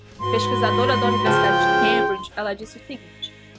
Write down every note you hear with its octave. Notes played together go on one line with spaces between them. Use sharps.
G#2 F#4 B4 C6
C#3 F3 G5